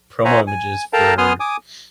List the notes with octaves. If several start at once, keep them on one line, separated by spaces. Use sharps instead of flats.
C5 C#5 E5 F#5 G#5 A#5
G#5
A4 A#4 F5 G5 A5 A#5
B3 G#5 C6 D#6 F6
G#5 D6 D#6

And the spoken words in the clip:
promo images for